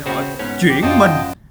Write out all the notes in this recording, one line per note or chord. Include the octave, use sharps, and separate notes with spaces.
C#3 C4 F#4
G#2 B3 C#4
G4
F#2 F4 F#4 D#5 G5 A5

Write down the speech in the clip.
họ chuyển mình